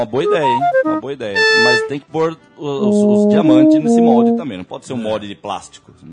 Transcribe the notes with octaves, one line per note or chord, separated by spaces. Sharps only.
G#4
A#5
F5
C5
D#4
A4 A5
G#3
D#4
A#3